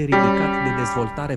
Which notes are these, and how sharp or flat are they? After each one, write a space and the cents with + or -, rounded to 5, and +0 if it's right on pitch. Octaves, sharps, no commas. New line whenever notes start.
G3 +0 C#4 +0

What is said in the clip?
ridicat de dezvoltare